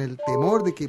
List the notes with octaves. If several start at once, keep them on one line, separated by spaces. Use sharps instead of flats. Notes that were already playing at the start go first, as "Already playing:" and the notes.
G#4 D5 A5 C6